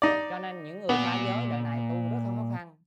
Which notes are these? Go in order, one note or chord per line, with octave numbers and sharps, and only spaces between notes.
D#4 D5
A#2 B3